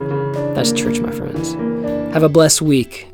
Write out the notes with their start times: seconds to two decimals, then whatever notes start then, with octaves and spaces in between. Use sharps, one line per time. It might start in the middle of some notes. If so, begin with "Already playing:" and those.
Already playing: C#3 E3
0.11 C#3
0.36 D4
0.60 A#3
0.85 A#3
1.09 A#3
1.34 E3
1.59 A#3
1.84 D4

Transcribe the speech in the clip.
That's church, my friends. Have a blessed week.